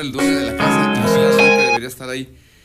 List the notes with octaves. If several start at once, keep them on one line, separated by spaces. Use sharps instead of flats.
C#4 F#4 C#5
C#3 F#3 G#3 D#4 A4
E3 A#4 C5
G5 G#5